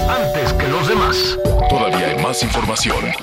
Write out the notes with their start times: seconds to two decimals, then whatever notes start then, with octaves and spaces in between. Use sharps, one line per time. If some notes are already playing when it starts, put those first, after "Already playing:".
Already playing: F#4 D5 F#5
0.16 D5
0.41 F#4
0.65 F#4
0.89 F#4
1.13 F#4
1.38 D5
1.61 A#4 F#5
1.86 F#4
2.10 A#4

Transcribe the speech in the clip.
Antes que los demás. Todavía hay más información.